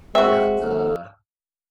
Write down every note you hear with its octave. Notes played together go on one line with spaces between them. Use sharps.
G#3 C4 F#4 E5
D#2 A4